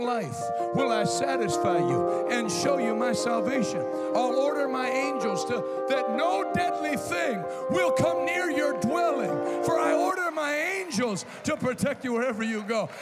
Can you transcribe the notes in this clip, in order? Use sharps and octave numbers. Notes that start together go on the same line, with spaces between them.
A#4
A#3
D5
F4
A#4
A#3
D5
F4
D#4
F3
G4
G#3
D#4
F3
G4
G#3
C5
D#4
D#4
G4
C5
D#4
D#4
G4
A#4
C4
C4
G4
A#4
C4
C4
G4
D5
D#4
F5
G4
D5
D#4
F5
G4
C5
C4
C4
F4
C5
C4
C4
F4
A#4
D4
D4
F4
A#4
D4